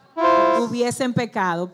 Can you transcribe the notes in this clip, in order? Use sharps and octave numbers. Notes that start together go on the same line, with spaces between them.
E4 F4 C5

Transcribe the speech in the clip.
por si- hubiesen pecado.